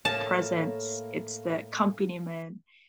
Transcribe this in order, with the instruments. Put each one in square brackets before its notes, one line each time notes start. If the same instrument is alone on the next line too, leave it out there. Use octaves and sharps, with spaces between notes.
[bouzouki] A2 A#3 C#5 [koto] A5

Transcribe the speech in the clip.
presence, it's the accompaniment,